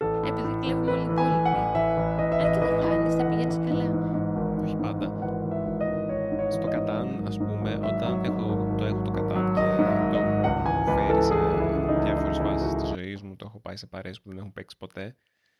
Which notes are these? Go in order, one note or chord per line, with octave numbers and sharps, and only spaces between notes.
A1 A4
A2
A2
A1
E3 B4
E3
G#5
E3
F#5
A1
A1 E5
A1
A1 D#5
E5
A1 D#5
E3 D#5
A2
D#5
E3
F#5
A1
E3
G#2
G#2
G#2
G#1
G#1
G#2
G#2
E3 F#5
E3
E5
G#1
D#5
G#1
G#1 C#5
G#2
C#5
E3
D#5
G#2
F#3
G#1
G#2
G#1
F#3 E5
F#3
G#2
G#1
G#1
F#3
G#1
F#3
G#1 D#5
G#2
E5
G#1
D#5
G#1
C#2 F#5
E3 G#5
C#2 B4
E3 A4
E3 G#4
C#2
E4
C#3
D#4
C#2
C#3 D#4
C#2 E4
C#2 F#4